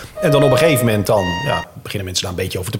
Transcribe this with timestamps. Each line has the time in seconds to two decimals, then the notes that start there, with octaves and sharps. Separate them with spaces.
0.18 D#5
1.19 A#5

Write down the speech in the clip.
En dan op een gegeven moment dan ja, beginnen mensen daar een beetje over te